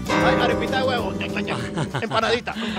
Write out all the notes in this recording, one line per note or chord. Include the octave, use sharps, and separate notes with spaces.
E2 G#2 G3 C5 C#5